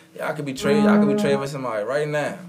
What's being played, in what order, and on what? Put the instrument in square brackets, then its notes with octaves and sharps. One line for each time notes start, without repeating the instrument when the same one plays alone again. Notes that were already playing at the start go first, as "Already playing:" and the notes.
[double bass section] G#3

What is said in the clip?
Y'all could be trade. Y'all could be trading somebody right now.